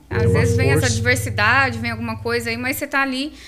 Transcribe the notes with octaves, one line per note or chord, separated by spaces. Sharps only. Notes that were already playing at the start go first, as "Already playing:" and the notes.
F#2 A2 F3 A#4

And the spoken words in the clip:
Às É vezes vem força. essa adversidade, vem alguma coisa aí, mas você tá ali